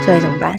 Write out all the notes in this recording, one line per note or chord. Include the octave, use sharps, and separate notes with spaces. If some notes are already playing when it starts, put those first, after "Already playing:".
Already playing: C#3 B3 G#4 B4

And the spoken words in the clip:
所以怎么办？